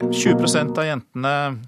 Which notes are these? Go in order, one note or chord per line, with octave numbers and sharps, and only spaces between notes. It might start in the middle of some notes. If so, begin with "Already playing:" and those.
Already playing: B2 F#3 A#3
B2 F#3 A#3